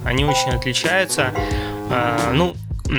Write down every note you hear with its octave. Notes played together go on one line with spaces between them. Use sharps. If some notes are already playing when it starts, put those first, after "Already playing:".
Already playing: B2
C5 G5 B5
G#2
B2
G#2
G2
G#2 G4 B4 F5 C6
C3
D#3
D3
C3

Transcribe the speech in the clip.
Они очень отличаются. А, ну,